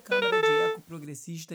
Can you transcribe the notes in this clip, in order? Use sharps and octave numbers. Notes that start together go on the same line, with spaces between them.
B4
A#4
A4
A4